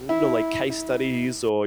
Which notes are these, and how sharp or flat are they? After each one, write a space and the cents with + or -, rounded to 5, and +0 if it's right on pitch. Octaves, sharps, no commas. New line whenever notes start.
E4 -20
E4 -35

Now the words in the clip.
normally case studies or,